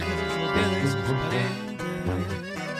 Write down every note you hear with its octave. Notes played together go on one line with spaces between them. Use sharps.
G3 C#4 F4 G4 F5 B5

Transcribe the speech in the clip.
Jesús Ojeda y sus parientes.